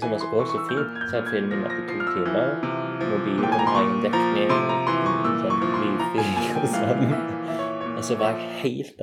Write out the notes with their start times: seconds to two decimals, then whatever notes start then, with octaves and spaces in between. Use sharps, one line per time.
0.02 E3 G#5
0.21 C6
0.39 E3 C#6
0.49 C#6
0.58 E6
0.69 G6
0.77 A#2 F6
0.95 G#6
1.01 G6
1.15 A#2
1.26 G#6
1.51 F3 A#6
1.70 A#6
1.88 F3 C7
2.00 F6
2.07 E6
2.26 E3
2.63 C3
3.01 F3
3.38 A#2
3.43 G5
3.52 G#5
3.59 A#5
3.67 C6
3.75 A#2 C#6
4.13 F3 A#5
4.49 C3 C6
4.69 A#5
4.87 E3 C6
5.06 C#6
5.24 A#2 E6
5.50 C#6
5.62 F3
5.74 C6
6.00 F3 A#5
6.18 G#5
6.36 A#2 G#5
6.55 G5
6.73 E3 F5
7.11 E3 E5
7.48 A#2 E5
7.59 C#5
7.81 C#5
7.86 A#2
8.19 C#5
8.23 F3 E5